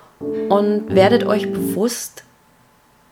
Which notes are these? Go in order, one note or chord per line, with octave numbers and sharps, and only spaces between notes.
A3 D4 A4
A2 G3 B3 E4 G4
F#3 A3 C#4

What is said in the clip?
und werdet euch bewusst,